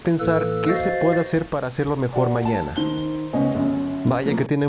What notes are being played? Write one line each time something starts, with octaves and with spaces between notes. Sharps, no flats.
A2 E3 A#3 A4 B4 E6
F#4 C5 D#5 F5 A6
F#4 D5
A5
D#3 C5 G7
C#2 B3 C#4 D#5 G#5
G1 F#2
F3 A#3 C4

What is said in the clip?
pensar qué se puede hacer para hacerlo mejor mañana. Vaya que tiene